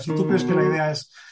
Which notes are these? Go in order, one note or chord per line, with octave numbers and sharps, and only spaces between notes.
D#3
B2
F#3